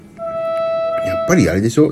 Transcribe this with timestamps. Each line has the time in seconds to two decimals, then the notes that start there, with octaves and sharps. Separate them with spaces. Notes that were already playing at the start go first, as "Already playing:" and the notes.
0.20 E5
0.92 E5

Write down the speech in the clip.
やっぱりあれでしょ？